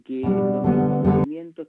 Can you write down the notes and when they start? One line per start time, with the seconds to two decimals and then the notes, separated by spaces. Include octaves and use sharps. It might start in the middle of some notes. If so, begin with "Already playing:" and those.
0.23 B2 G3 D4
0.64 D3 G3 B3
1.04 D3 G3 B3